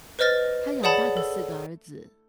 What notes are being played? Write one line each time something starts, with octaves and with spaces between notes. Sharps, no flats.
B4 C5 D#5 F6 A6 A#6
G#4 C#5 D5 F#5 A5 B5
A4